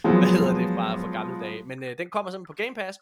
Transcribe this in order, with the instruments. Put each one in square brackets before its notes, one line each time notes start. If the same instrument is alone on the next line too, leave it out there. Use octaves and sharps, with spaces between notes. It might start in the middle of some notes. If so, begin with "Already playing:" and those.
[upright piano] F3 F#3 G#3 B3